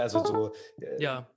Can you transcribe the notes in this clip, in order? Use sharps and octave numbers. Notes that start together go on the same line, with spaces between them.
E4
G#4
A4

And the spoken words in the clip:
also so äh, ja.